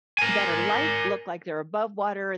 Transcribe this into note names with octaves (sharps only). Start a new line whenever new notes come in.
A#4 G#5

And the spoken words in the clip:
that are light look like they're above water.